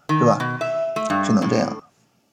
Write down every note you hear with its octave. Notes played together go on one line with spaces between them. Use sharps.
D#3
B2
E5
A3
G2
A2